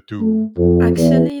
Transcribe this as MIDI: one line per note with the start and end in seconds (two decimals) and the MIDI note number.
0.20 0.45 57
0.57 0.89 41
0.96 1.23 40